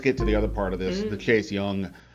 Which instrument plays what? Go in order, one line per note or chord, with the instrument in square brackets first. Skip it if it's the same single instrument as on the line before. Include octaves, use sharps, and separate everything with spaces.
[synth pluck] G#1 F4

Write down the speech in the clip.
get to the other part of this, the Chase Young